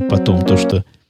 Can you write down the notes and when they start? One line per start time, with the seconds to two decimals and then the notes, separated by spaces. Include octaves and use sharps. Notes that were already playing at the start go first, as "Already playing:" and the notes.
Already playing: C4
0.09 F#3
0.27 F#3
0.46 F#3 A#3 C#4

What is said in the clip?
потом то, что